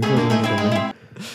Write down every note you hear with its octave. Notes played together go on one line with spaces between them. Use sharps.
B2 A3 G#4
F#2 D3 A#3
A3 D#4 G#4
C4 E4
G#3
C4 E4